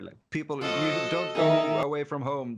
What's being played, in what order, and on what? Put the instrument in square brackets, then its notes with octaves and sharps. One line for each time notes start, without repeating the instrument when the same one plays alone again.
[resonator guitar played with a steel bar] F3 F#3 [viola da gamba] A4 D#5
[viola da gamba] D#3 D#4 [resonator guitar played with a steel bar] G#4 A#4 E5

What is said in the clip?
Like people, you don't go away from home.